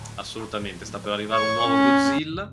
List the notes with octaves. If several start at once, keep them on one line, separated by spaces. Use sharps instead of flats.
C#5 C#6
C#4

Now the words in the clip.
Assolutamente, sta per arrivare un nuovo Godzilla.